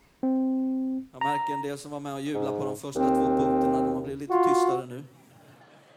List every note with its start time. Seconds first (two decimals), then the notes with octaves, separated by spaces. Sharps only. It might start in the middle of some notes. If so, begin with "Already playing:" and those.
0.23 C4
1.21 A#5
2.35 G#2
2.96 D#2 C4
4.30 F4 F#4